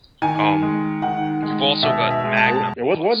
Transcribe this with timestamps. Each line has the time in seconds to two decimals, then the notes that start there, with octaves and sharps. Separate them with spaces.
0.22 D#3 G#5
0.62 G#3
1.02 D#3 F#5
1.43 G#3
1.83 B2 E5
2.11 E5
2.24 G#3
2.37 A5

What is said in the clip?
um, you've also got Magna. There was